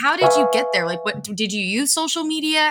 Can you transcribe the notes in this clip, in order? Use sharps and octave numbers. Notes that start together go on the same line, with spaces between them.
B4 E5 F5 G#5 C#6